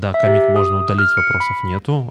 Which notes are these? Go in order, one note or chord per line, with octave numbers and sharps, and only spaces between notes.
E5
G4
D#6
F6
C#7
B5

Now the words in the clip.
Да, комит можно удалить, вопросов нету.